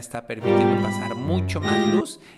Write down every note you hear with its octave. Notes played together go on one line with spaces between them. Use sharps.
G#2 B2 G3 F4 G4 A#4
B5
F#2
A2 G#3 F4 G4 A#6